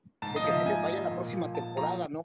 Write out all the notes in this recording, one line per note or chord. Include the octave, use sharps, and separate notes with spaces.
G#2 A5
D#5
F3
E5
G#2 G#5
F3
A#2
F3
A#2 A5
F3 A#5